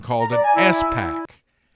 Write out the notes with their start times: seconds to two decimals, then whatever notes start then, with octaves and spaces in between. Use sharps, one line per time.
0.20 A#5
0.32 D5
0.44 G#5
0.55 E4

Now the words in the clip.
called an SPAC.